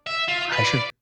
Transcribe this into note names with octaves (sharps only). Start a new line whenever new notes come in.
E5
F4
B4
D5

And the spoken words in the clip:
还是